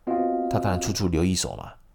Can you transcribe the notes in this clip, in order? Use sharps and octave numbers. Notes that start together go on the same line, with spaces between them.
B3 C4 F4 F#4 D#5 F5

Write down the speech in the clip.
他当然处处留一手嘛。